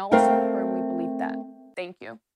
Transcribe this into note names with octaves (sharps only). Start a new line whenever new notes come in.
A3 C4 A#4 C5 F5 G5